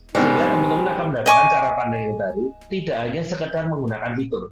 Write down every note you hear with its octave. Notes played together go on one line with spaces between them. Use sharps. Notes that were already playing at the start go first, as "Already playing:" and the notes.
G#2 B2 D#3 G3 C4 D#4 G#5
D#5 G#5 C#6 D6